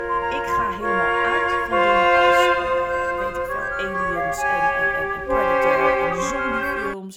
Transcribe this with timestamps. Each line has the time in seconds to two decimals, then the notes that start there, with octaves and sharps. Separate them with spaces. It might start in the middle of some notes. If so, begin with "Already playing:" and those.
Already playing: F4 A#4 C#5
0.09 C6
0.20 A#5
0.49 C6
0.79 F4 A#4 C#5 C#6
1.69 F4 C5
2.58 F4 C5 D#6
2.88 G6
3.18 D#6
3.47 G4 C#5 C#6
3.61 G6
3.70 F6
3.93 C#6
4.15 F5
4.37 G4 C#5 G#5
5.27 C#4 G4 C5
6.10 D#6
6.16 C#4 G4 C5 C#6
6.38 F6
6.50 F6
6.61 G6
6.77 G6